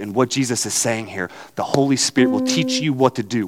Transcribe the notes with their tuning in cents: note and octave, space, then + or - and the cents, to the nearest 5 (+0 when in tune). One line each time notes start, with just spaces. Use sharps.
C4 -30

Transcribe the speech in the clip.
And what Jesus is saying here, the Holy Spirit will teach you what to do